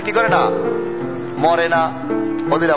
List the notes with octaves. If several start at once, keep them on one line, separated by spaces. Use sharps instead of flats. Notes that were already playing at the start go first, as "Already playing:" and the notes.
Already playing: D3 E4
C5
F3 A#4
A4
G4
A#3 F4
C3
C3
C3
D4
A3 E4
E3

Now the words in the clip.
কি করে না? মরে না। অলিরা